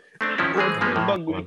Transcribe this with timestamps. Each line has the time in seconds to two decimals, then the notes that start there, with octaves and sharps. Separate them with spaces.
0.21 A3 C4 D4
0.38 D#3 F3 C#4 E4
0.57 E3 G#3 C4 G#4
0.81 F3 G#3 A#3 B3
0.96 A2